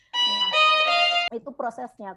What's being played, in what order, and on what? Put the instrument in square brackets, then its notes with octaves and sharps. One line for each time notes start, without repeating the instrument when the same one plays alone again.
[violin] B5
D#5
F5